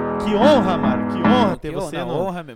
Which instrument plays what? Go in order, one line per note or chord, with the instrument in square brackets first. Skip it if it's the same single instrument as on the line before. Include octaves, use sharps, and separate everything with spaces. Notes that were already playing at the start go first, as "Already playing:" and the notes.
Already playing: [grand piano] E1 E2 B2 G#3
[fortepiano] G#2
G#2
G#2